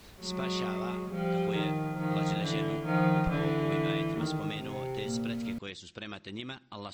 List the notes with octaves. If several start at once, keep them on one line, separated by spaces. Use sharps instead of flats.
F#3 G#3
F3 G3
D#3 F3
D#3 F3
D3 E3
D#3 F3
D3 E3
D#3
C3
A#2